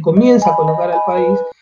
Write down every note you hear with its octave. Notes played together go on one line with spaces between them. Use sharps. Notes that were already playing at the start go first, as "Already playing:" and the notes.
D#5
G#5 B5
D#5
G#5 B5
B4